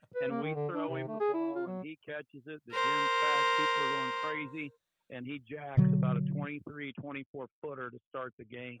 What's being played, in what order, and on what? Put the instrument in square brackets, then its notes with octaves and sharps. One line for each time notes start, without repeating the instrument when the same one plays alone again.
[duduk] B4
A#3
D#3
D3
D4
C3
A3
G#4
E4
F4
F#3
[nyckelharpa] A#4 C5
[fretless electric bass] B2 D3 F#3